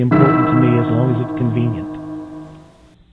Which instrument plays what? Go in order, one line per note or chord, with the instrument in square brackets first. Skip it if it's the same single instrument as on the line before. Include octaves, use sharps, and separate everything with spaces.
[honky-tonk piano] G#1 D#3 E4 E6 B6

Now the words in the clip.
important to me as long as it's convenient.